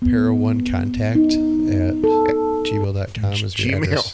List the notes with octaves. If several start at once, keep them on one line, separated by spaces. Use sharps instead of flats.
B3
D#4
A4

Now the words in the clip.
Para one contact at gmail.com is your address.